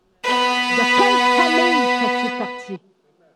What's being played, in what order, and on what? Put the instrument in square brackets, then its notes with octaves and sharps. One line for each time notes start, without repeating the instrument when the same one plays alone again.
[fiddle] B3 B4